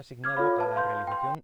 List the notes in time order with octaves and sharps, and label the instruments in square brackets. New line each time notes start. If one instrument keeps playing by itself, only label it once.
[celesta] D6 F6 G#6
F4 A4 C#5 F5 B5
B4 A5
F5 C6 G6
G5 C6